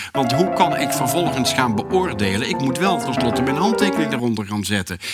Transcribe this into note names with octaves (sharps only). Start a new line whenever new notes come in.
C#4 E5
F5
C#4 E5
F3 F5
E5
D3 F5
E5
C#4 F5
D3 E5
F5
C#3 E5
F5
E2 E5
F5
C#3 E5
E2 A5
G3
E2
F3
A#3
A#3
F3 A5
F3
A#3 F5
C#3 F5
E2 E5
C#4 G4
G3 A4
G3
A#4
C#4
A3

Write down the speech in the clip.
Want hoe kan ik vervolgens gaan beoordelen? Ik moet wel tenslotte mijn handtekening daaronder gaan zetten.